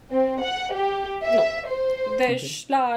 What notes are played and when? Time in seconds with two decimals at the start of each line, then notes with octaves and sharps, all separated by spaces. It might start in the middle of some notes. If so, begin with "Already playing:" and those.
0.12 C4
0.43 F#5
0.75 G4
1.25 E5
1.68 C5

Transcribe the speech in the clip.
Nu. Deci, la...